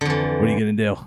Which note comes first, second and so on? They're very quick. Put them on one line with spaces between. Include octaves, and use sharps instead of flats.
D3 F2 E3